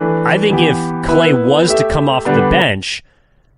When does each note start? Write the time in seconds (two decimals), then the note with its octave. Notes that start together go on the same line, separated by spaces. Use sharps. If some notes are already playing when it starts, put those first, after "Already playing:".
Already playing: E3 A3 D4 B4
0.50 E3 B3 G4
1.08 B3 E4 B4 E5
1.67 A3 G4 E5
2.25 D3 G3 B3 D4 B4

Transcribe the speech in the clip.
I think if Klay was to come off the bench,